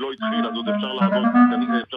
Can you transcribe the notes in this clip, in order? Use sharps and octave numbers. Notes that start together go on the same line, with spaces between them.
A3
A#3
G#3
G3
G#3
A#3
B3
A#3